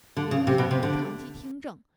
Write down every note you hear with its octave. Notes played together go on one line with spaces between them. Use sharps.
D3
C#3
C3
B2
C3
D3